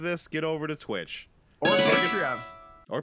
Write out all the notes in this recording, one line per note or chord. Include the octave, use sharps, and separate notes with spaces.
C#5
F#5
B5
D6
E5